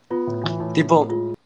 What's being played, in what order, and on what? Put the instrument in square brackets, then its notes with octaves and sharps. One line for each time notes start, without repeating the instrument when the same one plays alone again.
[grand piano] B3 [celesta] F4
[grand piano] A2
E3
[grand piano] A2 [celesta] E4
[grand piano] B3
A2
[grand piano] G#3 [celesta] F4